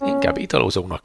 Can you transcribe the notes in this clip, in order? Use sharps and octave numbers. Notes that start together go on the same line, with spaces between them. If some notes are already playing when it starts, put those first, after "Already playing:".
Already playing: C#4